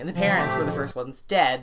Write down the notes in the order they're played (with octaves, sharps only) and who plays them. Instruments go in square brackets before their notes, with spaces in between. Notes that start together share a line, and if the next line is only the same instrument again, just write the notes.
[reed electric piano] C3 [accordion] F3
[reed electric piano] D3
[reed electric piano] C3 [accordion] A3 C4 G4
[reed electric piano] A2
[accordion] F2